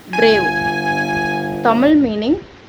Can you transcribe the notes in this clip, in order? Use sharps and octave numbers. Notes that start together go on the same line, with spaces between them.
G1 G#5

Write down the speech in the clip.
brave. Tamil meaning